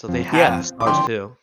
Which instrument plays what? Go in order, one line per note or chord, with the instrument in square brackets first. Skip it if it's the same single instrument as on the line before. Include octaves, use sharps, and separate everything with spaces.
[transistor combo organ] F2 F3 C4
F2 F3 C4
[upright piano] D6
[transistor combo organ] D3 F3 D4 [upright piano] G5 C6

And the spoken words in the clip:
that they had Yeah. the stars too.